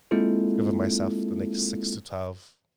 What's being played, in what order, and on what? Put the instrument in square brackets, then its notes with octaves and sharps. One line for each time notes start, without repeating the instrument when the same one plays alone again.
[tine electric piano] G#3 A#3 C4 E4 F4 A4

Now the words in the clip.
I've given myself the next six to twelve